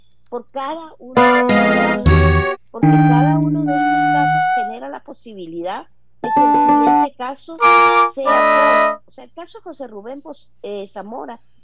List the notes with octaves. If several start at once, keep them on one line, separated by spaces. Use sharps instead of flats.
B3 D5 F5
F2 G#3 D#5 F5
E2 D#3 F#4 G4 C#5
D#3 D4 G5
F#5
A5
D4
B4
D4
F#5
F4 A#4 G#5 D6
A3 D4 D#5 E5 B5